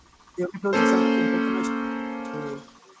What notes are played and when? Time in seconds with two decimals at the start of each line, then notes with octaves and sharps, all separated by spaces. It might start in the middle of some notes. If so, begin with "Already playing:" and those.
0.73 A#3 C#4 A4 C5